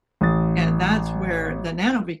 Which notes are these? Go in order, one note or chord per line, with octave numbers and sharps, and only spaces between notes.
A1 D#6 A6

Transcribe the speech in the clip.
and that's where the NanoVi